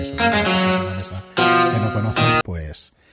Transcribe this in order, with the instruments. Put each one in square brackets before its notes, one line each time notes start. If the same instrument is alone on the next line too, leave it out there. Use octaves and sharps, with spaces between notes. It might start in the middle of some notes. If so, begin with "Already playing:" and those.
Already playing: [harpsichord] C#3
[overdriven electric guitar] A#3
G#3
F#3
[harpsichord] B2 [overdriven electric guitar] F3
[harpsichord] A#2 [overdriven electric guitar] D#3